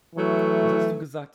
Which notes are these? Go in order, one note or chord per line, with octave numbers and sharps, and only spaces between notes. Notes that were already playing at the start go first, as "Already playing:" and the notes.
E3 F#3 A3